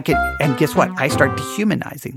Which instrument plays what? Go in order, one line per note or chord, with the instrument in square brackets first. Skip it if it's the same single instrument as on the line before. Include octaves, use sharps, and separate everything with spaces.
[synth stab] C2 [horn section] F5
[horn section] B3 [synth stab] A4
[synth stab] F#3
[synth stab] F#2 A2 B3 [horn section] C4 G4